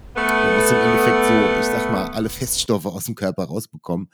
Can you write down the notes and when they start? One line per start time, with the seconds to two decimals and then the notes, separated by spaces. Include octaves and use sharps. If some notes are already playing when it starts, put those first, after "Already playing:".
0.15 A3 B3